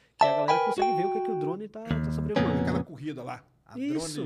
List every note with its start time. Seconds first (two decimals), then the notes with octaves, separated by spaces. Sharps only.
0.21 C5 D5 E5 A5
0.48 A#4 B4 E5 G5 G#5 B5
0.78 F#4 G5
1.91 D#2
2.36 F2 A#2 C#3 A#3 B3 C#4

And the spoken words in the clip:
que a galera consegue ver o que é que o drone tá, tá sobrevoando. Aquela Então, corrida lá, a Isso.